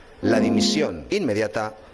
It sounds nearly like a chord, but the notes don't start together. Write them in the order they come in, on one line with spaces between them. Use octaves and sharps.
C4 F4 A#3 G#3